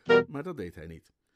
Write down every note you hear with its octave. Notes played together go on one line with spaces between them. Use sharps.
E2 B2 G3 A#4